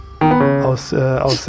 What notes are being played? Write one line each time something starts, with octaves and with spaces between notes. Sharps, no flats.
D#3
B3
C#3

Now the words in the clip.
aus, äh, aus,